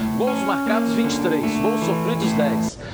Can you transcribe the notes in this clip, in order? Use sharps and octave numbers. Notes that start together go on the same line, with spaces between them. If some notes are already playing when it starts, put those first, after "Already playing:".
Already playing: A2
C#4
A#3
D3
A3
E3
A2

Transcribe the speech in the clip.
Gols marcados 23, gols sofridos 10.